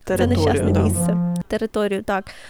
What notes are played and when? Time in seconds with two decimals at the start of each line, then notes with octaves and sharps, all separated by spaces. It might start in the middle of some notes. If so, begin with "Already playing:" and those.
0.11 F#1
0.56 F#1
0.97 F3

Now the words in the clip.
Територію, це нещасне да. місце. Територію, так.